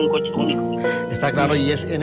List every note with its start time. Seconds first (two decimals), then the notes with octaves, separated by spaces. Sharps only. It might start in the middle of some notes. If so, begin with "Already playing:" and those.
Already playing: G1 F2 D3 G3 A4 A#4
0.35 A#1 A#2 F3 A3
0.84 B4
1.33 F#1 D#3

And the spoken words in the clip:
un coche único. está claro, y en